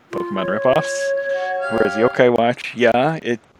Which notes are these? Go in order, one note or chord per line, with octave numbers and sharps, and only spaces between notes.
F4
C#5
F#4
G4 F5